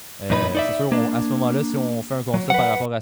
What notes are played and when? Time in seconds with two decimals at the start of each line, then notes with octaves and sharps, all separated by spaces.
0.30 F2 A#2 D#4 B4 B5
0.55 D#4 D5 E5
0.92 A#3 D4
2.34 F#3
2.50 B4 F#5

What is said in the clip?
Euh, c'est sûr, on- à ce moment-là, si on fait un constat par rapport à